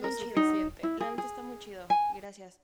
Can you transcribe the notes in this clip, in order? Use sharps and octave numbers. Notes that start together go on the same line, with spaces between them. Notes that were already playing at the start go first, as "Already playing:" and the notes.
A#4
D#4
E4
G#4
G#4
G#5